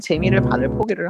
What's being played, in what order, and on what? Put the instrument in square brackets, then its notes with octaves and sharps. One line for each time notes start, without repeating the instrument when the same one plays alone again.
[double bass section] C#2 B2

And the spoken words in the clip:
재미를 반을 포기를